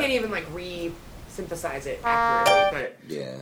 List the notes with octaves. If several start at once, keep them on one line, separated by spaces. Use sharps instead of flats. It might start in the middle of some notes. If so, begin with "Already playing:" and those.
A#3
D5 G5